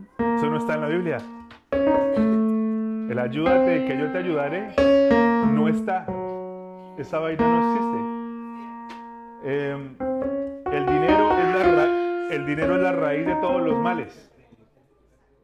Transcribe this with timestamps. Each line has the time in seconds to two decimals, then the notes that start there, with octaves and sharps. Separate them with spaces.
0.19 A#3
1.72 C#4
1.87 D#4
1.94 C#4
2.16 A3
3.46 C4
4.78 C#4
5.11 A#3
5.43 A3
6.08 F#3
7.39 A#3
10.00 C4
10.22 C#4
10.66 F#4
10.87 F#4
11.08 D#4
11.30 F#4
11.64 F4
12.62 C#4
13.26 D#4
13.49 C4
13.70 A#3